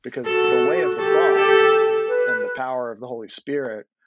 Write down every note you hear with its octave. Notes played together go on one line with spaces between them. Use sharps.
F#4 A4
G4 A4
A4
B4